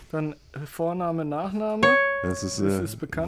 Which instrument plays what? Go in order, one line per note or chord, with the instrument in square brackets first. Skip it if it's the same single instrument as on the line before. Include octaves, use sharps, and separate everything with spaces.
[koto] C#5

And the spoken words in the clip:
dann äh, Vorname, Nachname. Das ist, Das äh, ist bekannt.